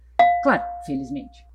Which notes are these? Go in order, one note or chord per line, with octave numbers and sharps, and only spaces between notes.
F5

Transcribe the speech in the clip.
Claro, felizmente.